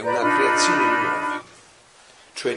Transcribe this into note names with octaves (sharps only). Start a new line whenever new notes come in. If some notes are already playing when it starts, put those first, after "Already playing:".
B4 D5 A#5 G6
D4 D#4 F4 B5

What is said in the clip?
una creazione nuova. Cioè